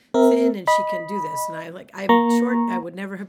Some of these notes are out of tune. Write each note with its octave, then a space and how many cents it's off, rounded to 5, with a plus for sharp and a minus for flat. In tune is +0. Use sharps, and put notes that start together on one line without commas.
C4 -25 A#4 +0 E5 -10
D#5 +0 B5 -15
A#3 +15 A#5 +0 C#6 -15